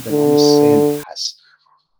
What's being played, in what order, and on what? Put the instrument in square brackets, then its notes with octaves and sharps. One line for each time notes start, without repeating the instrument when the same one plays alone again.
[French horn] D3